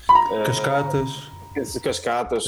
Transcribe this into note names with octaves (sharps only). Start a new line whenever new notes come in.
B5
A#5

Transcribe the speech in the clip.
Cascatas. Uh, cascatas.